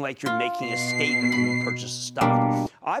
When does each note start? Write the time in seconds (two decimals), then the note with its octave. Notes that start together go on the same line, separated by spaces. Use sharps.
0.26 F4
0.62 B2 C7
1.32 B5
2.21 B2 G3 A#3 D4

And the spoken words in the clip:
like you're making a statement when you purchase a stock. I